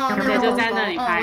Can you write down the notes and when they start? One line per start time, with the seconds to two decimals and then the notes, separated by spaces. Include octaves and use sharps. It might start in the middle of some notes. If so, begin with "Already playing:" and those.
0.09 G#3
0.17 G3
0.25 C4
0.33 B3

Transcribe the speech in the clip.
对，就在那里拍的。